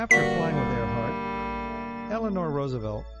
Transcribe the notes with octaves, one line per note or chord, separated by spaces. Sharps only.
G2 D3 A#3 F#4 A#5 B6
G3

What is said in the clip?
After flying with Earhart, Eleanor Roosevelt